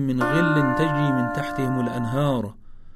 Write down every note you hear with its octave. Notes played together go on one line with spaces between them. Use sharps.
D4 F4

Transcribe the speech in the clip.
من غل تجري من تحتهم الأنهار.